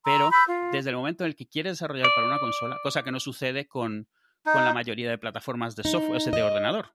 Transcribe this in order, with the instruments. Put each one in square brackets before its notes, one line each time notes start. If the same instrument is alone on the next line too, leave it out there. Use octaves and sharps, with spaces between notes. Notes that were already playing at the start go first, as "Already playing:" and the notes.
[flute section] A#5 C6 E6
B5 E6 G6
F4
[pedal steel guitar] D5
[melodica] D#4
[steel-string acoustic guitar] D#4
D#5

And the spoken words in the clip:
Pero desde el momento en el que quieres desarrollar para una consola, cosa que no sucede con con la mayoría de plataformas de software, ese de ordenador.